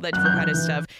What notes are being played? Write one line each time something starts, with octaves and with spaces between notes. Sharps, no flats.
F#2 F#6
G6
E3 F#6
E3